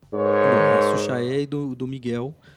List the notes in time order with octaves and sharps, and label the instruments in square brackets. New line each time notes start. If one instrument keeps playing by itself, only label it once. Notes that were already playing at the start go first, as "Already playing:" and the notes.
[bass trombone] G#2 [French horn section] A#4 B4 C#5